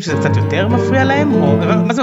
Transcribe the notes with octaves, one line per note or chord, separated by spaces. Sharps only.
D#3 G#3 C#4
G#2
D#3 G#3 C#4
G2
D#3 G3 A#3
G2
D#3 G3 A#3
A2
F3 A3
A2
F3 A3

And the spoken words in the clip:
שזה קצת יותר מפריע להם או מה זה